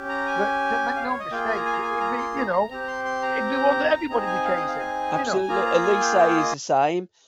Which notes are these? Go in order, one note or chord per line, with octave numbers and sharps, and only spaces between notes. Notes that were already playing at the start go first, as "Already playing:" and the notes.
Already playing: C#4 G4
A#5
G#5
F5
C#5
D#5
A#3 F4 G#4 G5
G#5
A#5
G#5
A#5
G#5
A#5
C6
A#5
A#5
C4 G4 A#5
A#5
C6
C6
A#5
C4 D#4 G#4 A#5
G#5
F5
D#5
F5
G#5
A#3 F4 G#4 A#5
A#5
G#5
G5
G5
F5
D#5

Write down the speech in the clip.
But to make no mistake, it'd be you know, it'd be one that everybody would be chasing. Absolutely. You know? Olise is the same.